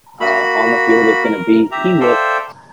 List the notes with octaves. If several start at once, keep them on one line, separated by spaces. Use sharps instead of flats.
A#3 F#4 B5
A#4
G4 E5 A#5
A4 C5 D5 E5 F5 G5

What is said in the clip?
uh, on the field is going to be. He looked